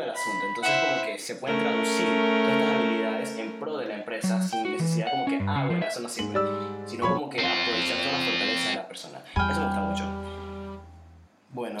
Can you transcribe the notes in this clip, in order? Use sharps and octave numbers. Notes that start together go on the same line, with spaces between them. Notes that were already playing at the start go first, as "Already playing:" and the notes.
B5
E4 C5 E5 F#5
A3 C#4 A#4
F#3
G5
F#4
E3
F#5
C#4
G2
C#3
F3
E5
G#2 F#7
G3 D5 E6
A#2 F3 F#3 C#5 B5 C#6
C4 F4
E2 G3 G5 G#5 B5 F6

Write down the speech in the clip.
del asunto. Entonces como que se pueden traducir todas estas habilidades en pro de la empresa sin necesidad como que, ah, bueno, eso no sirve, sino como que aprovechar todas las fortalezas de la persona. Eso me gusta mucho. Bueno,